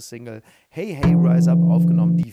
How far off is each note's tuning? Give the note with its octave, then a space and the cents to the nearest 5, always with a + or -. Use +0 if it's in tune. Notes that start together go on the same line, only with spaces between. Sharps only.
D3 +0 F3 -40